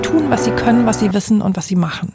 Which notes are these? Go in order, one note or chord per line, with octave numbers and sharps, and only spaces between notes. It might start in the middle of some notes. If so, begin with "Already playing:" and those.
Already playing: A1 A2 G3 B3 F#4
B1 B2 F#3 B3 D4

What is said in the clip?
tun, was sie können, was sie wissen und was sie machen.